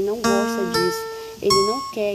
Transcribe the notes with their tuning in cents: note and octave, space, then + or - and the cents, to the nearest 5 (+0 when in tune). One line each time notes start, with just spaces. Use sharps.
A#3 -20
A4 +30
C#6 -25